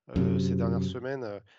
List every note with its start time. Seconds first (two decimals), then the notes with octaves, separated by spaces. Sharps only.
0.16 F#2 C3